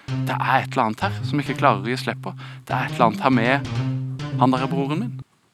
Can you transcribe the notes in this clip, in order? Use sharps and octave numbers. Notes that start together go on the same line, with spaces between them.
C3
G#2
C3
D3
D3
C3
C3
D3
D#3
F3
G3
C3
D3
C3
A#2
C3
D3
C3
D#3
D#3
F3
D#3
D3
C3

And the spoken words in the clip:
det er et eller annet her som ikke klarer å gi slipp på. Det er et eller annet her med han der er broren min.